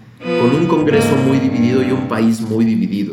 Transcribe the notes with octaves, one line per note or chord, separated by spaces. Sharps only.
F3 B3 B4
E2 G#2 A#3
G2